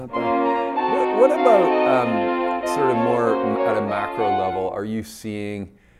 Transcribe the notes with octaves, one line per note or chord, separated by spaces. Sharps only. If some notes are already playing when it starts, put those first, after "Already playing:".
A#3 C#4 F4 C6
A#5
C4 D#4 F#4 A4 A5
C4 D#4 F#4 A4 F5
D#5
C4 F4 A4
C4 F4 A4 D#5
C#5
A#3 C#4 F#4 C5
C#5
C#4 F4 A4 D#5
F#5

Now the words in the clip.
not bad. What What about um, sort of more at a macro level? Are you seeing